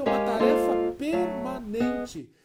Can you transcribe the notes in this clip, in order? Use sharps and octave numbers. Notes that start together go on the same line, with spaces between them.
G#3 C#4 G4 A#4 C#5 F5
G#3 A#3 F4 A4 C5
F#3 A3
B3 G#4 D#5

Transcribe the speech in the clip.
é uma tarefa permanente